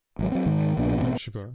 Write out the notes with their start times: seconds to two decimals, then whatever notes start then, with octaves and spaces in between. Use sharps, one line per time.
0.19 G#1 F#3
0.32 F#3 C4
0.46 G#2 D#3
0.77 A#1 B2 D4
0.99 A1 G2 B2 C4